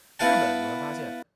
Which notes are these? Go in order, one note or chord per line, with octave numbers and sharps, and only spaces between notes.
B3 E4 F5 F#5 A5